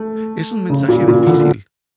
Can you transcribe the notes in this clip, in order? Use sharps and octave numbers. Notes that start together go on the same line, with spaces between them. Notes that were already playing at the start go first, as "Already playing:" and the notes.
Already playing: A3
C#3
A#2
A#2
D3